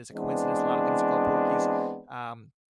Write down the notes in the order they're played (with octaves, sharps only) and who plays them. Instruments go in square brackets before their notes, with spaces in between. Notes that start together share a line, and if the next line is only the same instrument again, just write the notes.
[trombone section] E3 G#3 B3 C4 D4